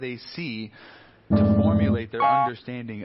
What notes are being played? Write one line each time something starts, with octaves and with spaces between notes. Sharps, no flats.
F2 G#2 G#3 A3 D5
F5 G#5 C#6